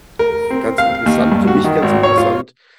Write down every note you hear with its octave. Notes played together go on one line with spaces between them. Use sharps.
A#4
C4
F5
D#2
G2
F#4
D#3
G#1
C#5
F4